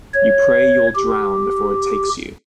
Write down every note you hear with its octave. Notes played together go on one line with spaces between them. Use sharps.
C#5
G4